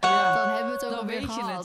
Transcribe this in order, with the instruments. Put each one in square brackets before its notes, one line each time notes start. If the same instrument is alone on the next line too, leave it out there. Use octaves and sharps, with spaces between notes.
[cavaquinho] C#5 F#5